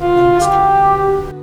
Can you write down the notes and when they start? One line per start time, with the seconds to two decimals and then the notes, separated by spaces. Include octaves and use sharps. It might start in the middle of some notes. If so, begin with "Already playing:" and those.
Already playing: F4
0.40 G4